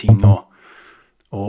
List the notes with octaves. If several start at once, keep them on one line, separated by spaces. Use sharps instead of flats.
A2
G#2